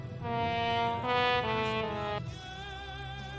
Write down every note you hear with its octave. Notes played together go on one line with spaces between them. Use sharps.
A#3
B3
A3
G#3